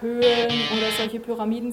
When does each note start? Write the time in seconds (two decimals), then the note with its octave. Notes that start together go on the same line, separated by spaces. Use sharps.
0.23 F3 C#4
0.50 D3
0.73 G#3 A4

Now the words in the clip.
Höhlen oder solche Pyramiden